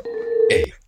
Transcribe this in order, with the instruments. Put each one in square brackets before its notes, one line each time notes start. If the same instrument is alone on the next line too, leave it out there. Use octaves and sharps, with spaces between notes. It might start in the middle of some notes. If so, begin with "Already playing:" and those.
[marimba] A#4
A4
A#4
A4
G#4